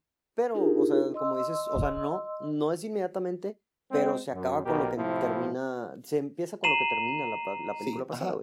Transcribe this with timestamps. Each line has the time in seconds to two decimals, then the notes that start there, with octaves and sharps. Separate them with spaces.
0.55 D4 D#4 F4 G4 G#4 A#4
1.14 D#5 C6 E6
3.91 G#3 C4
4.32 F#2
4.65 B1 B2 G4 A#4
4.97 A2 C3 F3 E4
6.64 A#5 C7 D#7 E7 F#7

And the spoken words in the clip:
Pero, o sea, como dices, o sea, no, no es inmediatamente, pero se acaba con lo que termina, se empieza con lo que termina la, la película pasada.